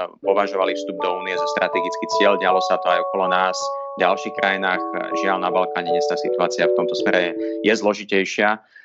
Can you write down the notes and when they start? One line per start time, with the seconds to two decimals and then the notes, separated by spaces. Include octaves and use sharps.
0.23 D4 G#4 B4 D5
0.61 D4 G#4 B4 D5
0.98 A4 D5 A5 D6
1.35 A4 D5 A5 D6
1.73 A4 E5 B5
2.11 A4 E5 B5
2.48 C#5 F#5 C#6
2.86 C#5 F#5 C#6
3.23 C#5 G#5 C#6
3.61 C#5 G#5 C#6
3.98 A4 D5 F#5 C#6
4.37 A4 D5 F#5 C#6
4.74 E4 G#4 D5 F#5 C#6
5.11 E4 G#4 D5 F#5 C#6
5.49 A4 D5 F#5
5.87 A4 D5 F#5
6.24 F#4 B4 D5
6.61 F#4 B4 D5
6.99 E4 A4 D5
7.36 E4 A4 D5